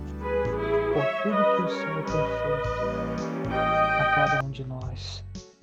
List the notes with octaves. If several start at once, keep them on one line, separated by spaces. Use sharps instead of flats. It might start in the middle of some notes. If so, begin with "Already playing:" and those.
Already playing: E3 G3 B3
G#4 B4
E4 G#4
C#5 E5
G3 C#4 B4 D#5
A#4 C#5
B4 D#5
E3 G3 A#3 C#4
D#5 G5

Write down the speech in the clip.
por tudo que o Senhor tem feito a cada um de nós,